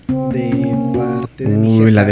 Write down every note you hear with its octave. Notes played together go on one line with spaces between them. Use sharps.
C#3 C4
A#3 C4
C3 C#4
A#3
A#2 F#4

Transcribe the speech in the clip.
de parte de mi Uy, la jefa.